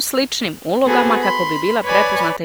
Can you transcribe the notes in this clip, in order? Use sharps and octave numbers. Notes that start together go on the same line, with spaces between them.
B3 F#4 G#4 A4 B4 C5
B5 C6
B4 C#5 D5 G#5 B5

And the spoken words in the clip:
sličnim ulogama kako bi bila prepoznata